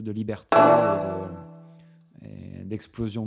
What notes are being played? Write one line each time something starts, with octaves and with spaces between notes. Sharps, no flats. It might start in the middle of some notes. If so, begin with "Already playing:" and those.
E3 D4